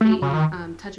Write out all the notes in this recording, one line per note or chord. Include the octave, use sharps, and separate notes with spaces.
A3
C#3
D#3